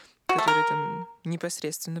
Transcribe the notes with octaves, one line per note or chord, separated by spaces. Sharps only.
F#4
A3
A#4